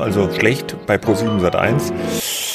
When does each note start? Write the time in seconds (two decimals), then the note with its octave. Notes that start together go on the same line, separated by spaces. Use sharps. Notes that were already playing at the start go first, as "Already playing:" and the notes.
0.06 E3 F#3 G#3 A#3 C#4
1.03 G#1 G2 E4 A#4
1.27 D6 F#7
1.41 F#5
1.63 F#2 B2 F3 A3
1.99 E3 A3 A#3 C4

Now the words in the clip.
also schlecht bei Pro7 Sat1.